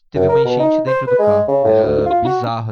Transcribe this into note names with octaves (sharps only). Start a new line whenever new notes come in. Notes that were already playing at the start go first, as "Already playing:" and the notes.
F#2
A#4
B2
D#4
C5
B4
G#3
C#3
A2
D2
F4
F#4